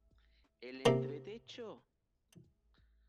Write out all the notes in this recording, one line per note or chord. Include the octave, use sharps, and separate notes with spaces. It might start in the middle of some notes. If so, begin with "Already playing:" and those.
C3 A#3